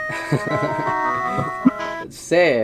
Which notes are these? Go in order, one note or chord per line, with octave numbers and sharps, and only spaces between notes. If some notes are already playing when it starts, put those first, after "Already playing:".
Already playing: D#5
E4
G#3
D#5
G#3 E5
D#4
F#4
B3
B3
F#4
G#3
E4